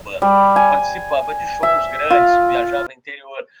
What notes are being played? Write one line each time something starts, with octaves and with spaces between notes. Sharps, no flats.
G3
G#5
E5
F4